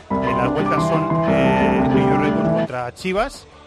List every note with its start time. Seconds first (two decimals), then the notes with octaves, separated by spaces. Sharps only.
0.10 C2 B5
0.27 C3 C6
0.44 D4
0.60 G3
0.66 D6
0.78 E3 C6
0.94 E3 C6
1.10 E3 C6
1.27 C2
1.44 G3 A5
1.61 D2
1.78 C3
1.94 G3
2.11 D4
2.27 A3
2.44 E3